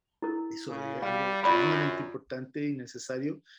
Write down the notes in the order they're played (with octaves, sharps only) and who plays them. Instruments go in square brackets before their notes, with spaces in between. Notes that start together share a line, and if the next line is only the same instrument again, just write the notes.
[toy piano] E4 A#4
[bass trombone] C#3
[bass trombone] G3 [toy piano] F5
[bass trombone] F#2 [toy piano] F4 D5 B5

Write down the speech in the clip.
Eso es algo tremendamente importante y necesario,